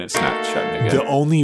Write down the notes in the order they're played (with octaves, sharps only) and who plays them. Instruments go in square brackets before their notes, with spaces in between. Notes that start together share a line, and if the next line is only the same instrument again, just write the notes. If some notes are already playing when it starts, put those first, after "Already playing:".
[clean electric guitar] A3 A#3 D#4 [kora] F#4 A#4 G5 [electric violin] A4 [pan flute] F5